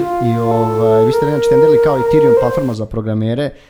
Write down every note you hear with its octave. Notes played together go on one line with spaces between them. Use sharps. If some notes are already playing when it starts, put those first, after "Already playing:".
Already playing: F4
A4
A#4
C5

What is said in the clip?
-huh. i ovaj, vi ste znači tenderili kao Ethereum platforma za programere.